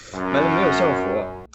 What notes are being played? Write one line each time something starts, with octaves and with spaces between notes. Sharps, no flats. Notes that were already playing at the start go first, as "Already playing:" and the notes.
F#2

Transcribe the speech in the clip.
完了没有校服。